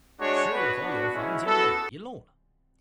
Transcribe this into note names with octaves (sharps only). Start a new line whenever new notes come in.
G#3 D4 F#4 C#5
B3 F#4 B4
B3 D4 F#4
G#3 C#4 E4
B3 F#4 A4